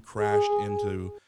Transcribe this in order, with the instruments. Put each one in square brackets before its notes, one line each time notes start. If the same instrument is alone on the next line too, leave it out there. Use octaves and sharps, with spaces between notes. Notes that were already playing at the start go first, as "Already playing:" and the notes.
[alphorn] G#4